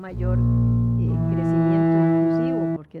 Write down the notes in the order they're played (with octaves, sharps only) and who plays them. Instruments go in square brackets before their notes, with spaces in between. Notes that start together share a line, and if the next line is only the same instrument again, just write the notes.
[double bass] A#1
E3